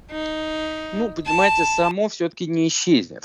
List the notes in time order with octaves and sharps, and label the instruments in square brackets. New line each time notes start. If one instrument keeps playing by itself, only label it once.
[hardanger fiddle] D#4
A5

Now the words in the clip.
Ну, понимаете, само все-таки не исчезнет.